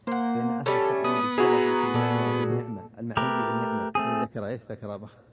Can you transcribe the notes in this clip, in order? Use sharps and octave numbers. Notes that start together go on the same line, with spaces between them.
A#3 C5 F#5
G3 A3 C#4 A4
B3 D#6
E4 F#4 G#4 A#5
A#2 A4 D5
A3 G4 A#4 B4
A3 C4 G#4